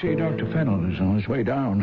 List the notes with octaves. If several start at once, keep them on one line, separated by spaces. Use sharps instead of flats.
A2 E3 F3 G3 A4 B4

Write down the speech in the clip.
see Dr. Fennel is on his way down.